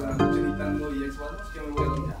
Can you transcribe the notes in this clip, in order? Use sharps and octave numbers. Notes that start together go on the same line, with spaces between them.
G2 D3 G3 D4 F4 D#6 G6
D2 C3 D#3 C6 D#6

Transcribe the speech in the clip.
de la noche editando y él se va, no, es que me voy a dormir. Ah,